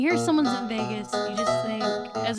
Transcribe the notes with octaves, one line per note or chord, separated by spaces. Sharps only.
A#2
G3 B3
B2
G#3 B3
D#5
B2 E5
G#3 B3
A2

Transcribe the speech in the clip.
hear someone's in Vegas, you just think as